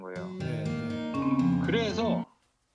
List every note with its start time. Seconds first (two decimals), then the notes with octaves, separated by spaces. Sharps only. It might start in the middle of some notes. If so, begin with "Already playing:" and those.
0.16 F#3
0.40 D#3
0.65 A#3
0.90 D#4
1.14 C#3 C#4
1.22 C4
1.31 B3
1.39 F2 C4
1.64 F3
1.89 A3
2.01 A#3